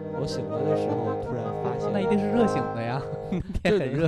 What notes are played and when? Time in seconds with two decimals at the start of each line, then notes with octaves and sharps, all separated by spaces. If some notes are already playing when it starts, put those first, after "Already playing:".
Already playing: G2 D#3
0.12 A#3 A#4
0.31 C4 C5
0.49 G#2 D#3 D#4 D#5
0.68 D#4 D#5
0.87 D4 D5
1.06 C4 C5
1.25 D#3 A#3 A#4
1.30 G#2
1.44 G#3 G#4
1.63 G3 G4
1.81 G#3 G#4
2.01 G#2 D#3 A#3 A#4
2.32 A#4
2.38 C4 C5
2.77 G#2 D#3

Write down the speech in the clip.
我醒了的时候，突然发现那一定是热醒的呀，对天很热。